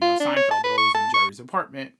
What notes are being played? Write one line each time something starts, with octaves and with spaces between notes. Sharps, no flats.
F4
D4
C#5
A5
B4
C#6
A5
C#6